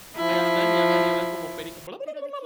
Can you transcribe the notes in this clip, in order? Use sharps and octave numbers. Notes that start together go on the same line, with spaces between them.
F3 E4